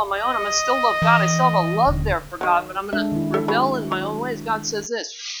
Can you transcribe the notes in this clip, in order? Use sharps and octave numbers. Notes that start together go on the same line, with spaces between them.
D#5
E3
D#1 D3
D#3 F#3
G#3 D4 A4 E5
D#3 E4
A4 E5
F#3 G#4 B5
F#3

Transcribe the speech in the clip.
on my own. I'm going to still love God. I still have a love there for God, but I'm going to rebel in my own ways. God says this